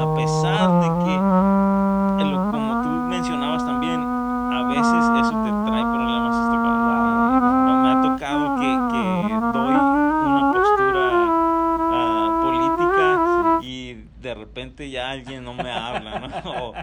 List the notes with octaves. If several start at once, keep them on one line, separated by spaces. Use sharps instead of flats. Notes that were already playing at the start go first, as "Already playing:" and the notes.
Already playing: D#3
F#3
F3
E3
F3
F#3
G3
F#3
G3
F#3
G#3
A#3
A3
A#3
B3
B3
A#3
A3
G#3
A3
A#3
C4
B3
C4
D4
C#4
B3
C4
B3
A#3
F#3
F3
G#3
A3
A#3
A#3
C4
D4
C#4
D4
D#4
C#4
C#4
F#4
G#4
G4
F#4
F4
E4
E4
F4
G4
F#4
E4
F4
E4